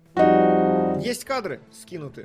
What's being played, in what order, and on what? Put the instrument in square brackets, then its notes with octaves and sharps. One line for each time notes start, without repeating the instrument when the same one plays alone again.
[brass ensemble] F2 F3 G3 [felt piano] D#4 F#4